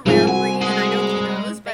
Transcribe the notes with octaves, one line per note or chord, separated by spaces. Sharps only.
B1 G#2 F3 G3 G#3 C4 G#5
F#4 G#5
G#3